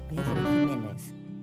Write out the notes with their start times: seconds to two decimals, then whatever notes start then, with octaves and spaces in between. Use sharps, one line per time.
0.17 C#3
0.27 A#2
0.36 F#3
0.45 D4